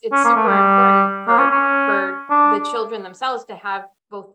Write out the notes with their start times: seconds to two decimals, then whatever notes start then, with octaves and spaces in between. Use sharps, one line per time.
0.12 C#4
0.24 A#3
0.36 A3
0.47 G3
1.28 A#3
1.38 C#4
1.51 C#4
2.30 D4